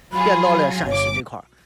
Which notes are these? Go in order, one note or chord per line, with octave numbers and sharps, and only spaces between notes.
F#3 F4 G#4 B5
G1 C#5 D6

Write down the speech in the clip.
贬到了山西这块儿，